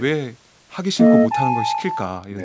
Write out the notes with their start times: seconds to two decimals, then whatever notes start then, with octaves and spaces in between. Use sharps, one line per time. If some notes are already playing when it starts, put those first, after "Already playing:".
0.99 A#3 A4 D#5
1.31 G#5 A5